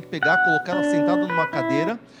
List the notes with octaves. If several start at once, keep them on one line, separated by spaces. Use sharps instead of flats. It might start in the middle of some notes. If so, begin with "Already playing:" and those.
F#5
D4
B4
E4